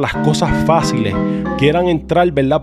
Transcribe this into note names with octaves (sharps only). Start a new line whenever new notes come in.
D3 A3 D#4 G4 D5
D3 A3 D#4 G4 D5
D#3 G3 A#3 D#4 G4
D#3 G3 A#3 D#4 G4
F3 C4 F4 C5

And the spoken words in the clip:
Las cosas fáciles, quieran entrar, ¿verdad?